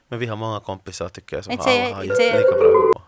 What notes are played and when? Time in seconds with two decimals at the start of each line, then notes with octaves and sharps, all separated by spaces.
2.10 B4
2.33 C5
2.48 G4
2.61 A4
2.74 F#4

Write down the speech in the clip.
Men vi har många kompisar tycker jag som Inte säga- alla har inte lika bra humor.